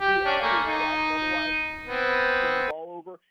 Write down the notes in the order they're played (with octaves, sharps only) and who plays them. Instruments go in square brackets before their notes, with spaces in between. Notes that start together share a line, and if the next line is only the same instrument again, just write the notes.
[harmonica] G4
C#4 D4
A3 A#3 G#5
D#4
B3 C4